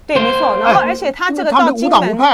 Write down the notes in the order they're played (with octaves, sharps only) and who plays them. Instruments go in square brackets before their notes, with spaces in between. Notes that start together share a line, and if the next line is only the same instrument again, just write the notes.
[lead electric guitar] A#3 C5